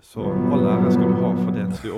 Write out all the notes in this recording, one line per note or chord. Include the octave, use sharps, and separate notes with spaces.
G1 A#2 F#3 G3 B3